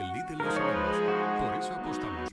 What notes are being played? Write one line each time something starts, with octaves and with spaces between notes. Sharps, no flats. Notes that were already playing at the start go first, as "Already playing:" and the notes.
Already playing: F#4
F3 G#3 D#4 G#4 A#4
C#5
B4
F#4
F#3 B3 D#4